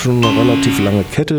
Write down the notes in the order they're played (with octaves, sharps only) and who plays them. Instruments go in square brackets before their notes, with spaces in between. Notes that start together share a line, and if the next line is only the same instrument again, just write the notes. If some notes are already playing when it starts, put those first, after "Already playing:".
[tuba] C#4 [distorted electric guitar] F#4 A5 [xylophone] C6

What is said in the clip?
schon eine relativ lange Kette